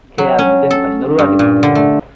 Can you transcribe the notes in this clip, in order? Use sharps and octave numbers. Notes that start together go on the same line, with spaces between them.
F#3
C#4
A4
G2
A#2
D3
A3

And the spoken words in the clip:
KR の電波に乗るわけですけど